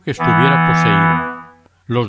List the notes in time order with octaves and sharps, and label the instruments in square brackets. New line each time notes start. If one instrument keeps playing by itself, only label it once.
[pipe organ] E3 B3